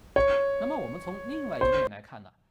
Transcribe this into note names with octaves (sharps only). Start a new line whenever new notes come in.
C#5
C5